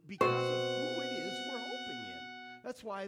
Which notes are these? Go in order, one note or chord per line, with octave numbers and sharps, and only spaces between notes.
B2 C4 C5 F#5 C#6